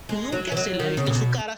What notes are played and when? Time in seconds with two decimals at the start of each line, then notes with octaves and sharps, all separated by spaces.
0.09 G#3
0.32 F#3
0.52 E3
0.57 F#3
0.80 D#3
0.97 C#3
1.06 A#2
1.15 B2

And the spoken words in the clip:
Nunca se le ha visto su cara.